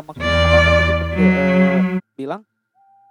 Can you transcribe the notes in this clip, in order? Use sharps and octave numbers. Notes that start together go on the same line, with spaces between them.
E2 D5
F#3